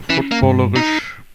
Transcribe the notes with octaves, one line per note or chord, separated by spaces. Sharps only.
E3 C#4
A#3
G2
D#4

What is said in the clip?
footballerisch,